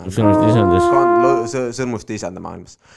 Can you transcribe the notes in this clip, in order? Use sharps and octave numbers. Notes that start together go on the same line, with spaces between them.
D#4
F4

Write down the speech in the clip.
Sõrmuste isandas. sõrmuste isanda maailmas.